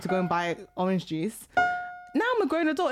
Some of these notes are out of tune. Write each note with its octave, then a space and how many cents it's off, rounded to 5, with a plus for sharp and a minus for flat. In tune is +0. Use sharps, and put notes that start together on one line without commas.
F5 +45
F5 +45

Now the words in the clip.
to go and buy orange juice?" Now I'm a grown adult.